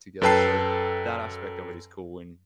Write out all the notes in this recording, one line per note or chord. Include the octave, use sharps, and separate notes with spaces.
F#2 A4 B4 G5 A5 C7